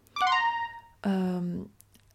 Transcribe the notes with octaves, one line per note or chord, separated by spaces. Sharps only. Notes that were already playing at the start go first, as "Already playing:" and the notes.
D6
F#5
C6
A#5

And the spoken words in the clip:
Um,